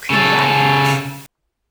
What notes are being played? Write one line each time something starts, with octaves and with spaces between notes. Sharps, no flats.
C#3 A4